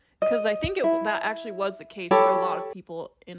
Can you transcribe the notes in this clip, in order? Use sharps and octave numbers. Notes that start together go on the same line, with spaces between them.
D#5
E4
G4 A4 C#5 B5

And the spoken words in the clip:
because i think it that actually was the case for a lot of people in